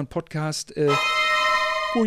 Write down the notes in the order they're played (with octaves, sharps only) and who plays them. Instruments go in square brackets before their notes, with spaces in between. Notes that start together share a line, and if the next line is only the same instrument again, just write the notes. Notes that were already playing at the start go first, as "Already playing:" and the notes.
[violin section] D#5 C6 [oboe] E6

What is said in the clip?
ein Podcast, äh, wo